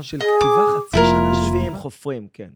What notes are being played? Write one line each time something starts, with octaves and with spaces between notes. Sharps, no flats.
G#4 D#5
D6
F1 F3 A#3 E4 F4 A4 A#4